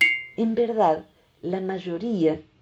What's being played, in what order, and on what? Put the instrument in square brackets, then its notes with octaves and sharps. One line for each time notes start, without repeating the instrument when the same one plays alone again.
[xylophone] C7 C#7 F7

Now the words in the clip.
En verdad, la mayoría